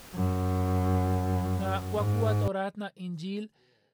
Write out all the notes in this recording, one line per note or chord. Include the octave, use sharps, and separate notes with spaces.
F#2
G#2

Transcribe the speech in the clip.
Na kwa kuwa torat na injil